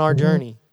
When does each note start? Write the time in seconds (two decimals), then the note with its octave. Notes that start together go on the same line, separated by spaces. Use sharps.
0.09 C#3
0.16 C3
0.23 F3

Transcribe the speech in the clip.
our journey.